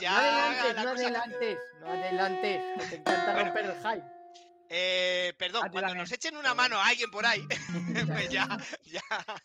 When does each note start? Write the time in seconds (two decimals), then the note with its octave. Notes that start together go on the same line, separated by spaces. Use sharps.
0.22 D2 G6
0.56 G#6
0.94 B3
1.32 B4
1.87 F#4
3.06 F4 F#4
7.03 D#6
7.21 G3
7.36 D3
7.50 G#6
7.69 F3
7.88 A#3
8.02 D#3
8.19 C5
8.32 C4
8.47 F6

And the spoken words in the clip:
ya no adelantes, la no adelantes, no adelantes, que te encanta Bueno. romper el hype. Eh, perdón, cuando nos echen una mano a alguien por ahí, pues ya, ya,